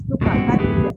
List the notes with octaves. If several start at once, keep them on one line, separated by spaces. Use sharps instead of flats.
B2 D3 G#3 C4 F#4
A3 B3 D4 G4 G#4 B4